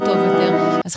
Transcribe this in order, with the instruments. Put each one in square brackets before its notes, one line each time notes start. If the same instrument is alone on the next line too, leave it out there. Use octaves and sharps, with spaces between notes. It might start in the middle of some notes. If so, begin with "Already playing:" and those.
Already playing: [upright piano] G3 D#4 [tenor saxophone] B3
[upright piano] G3
E3
D#4